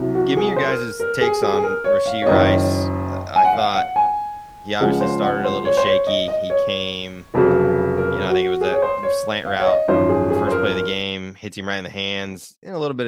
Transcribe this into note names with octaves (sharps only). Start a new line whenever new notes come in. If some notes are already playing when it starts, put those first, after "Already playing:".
Already playing: C2 C3 F#3
F#4
G#4
C5
A#4
A#4
G#4
G#4
G#4
A#4
C#5
F5
C#5
F#1 F#2 D#3 A#3 D#5
G#5
F#5
F5
F#5
G#5
C#2 C#3 F3 G#3 F#5
C5
F#5
C5
C#5
C5
C#5
D#5
D#5
C#5
F1 F2 C#3 F#3
A#4
F#4
G#4
C#5
C5
C#5
F5
C#5
D#5
G#1 F#2 F3 C5
G#4
G#4
C5
A#4
A#4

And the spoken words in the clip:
Give me your guys' takes on Rashee Rice. I thought he obviously started a little shaky. He came, you know, I think it was that slant route, first play of the game, hits him right in the hands, in a little bit